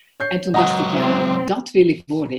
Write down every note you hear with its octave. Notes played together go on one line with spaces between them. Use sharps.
C#5 G6 C7
C#2 F#3 D#5 F#5 A#5 D#6
C4 E4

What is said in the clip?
En toen dacht ik, ja, dat wil ik worden.